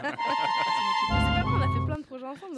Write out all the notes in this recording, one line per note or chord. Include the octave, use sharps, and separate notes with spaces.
A5 A#5 C6
G#1 D2 F5
F#2 C3 C#6